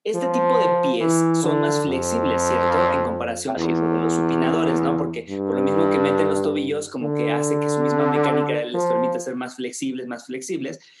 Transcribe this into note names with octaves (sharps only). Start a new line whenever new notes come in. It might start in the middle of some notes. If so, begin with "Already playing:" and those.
F3
E3
D3
F2
E2
G2
D3
F3